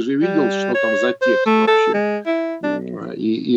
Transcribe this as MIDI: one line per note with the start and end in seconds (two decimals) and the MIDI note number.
0.22 0.72 55
0.75 1.10 73
1.21 1.43 72
1.46 1.66 57
1.68 1.93 69
1.94 2.18 56
2.26 2.55 64
2.64 2.76 62